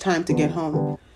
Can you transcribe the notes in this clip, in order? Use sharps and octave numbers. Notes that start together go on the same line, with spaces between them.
E2 D3 F3 B3
D3 G3 B3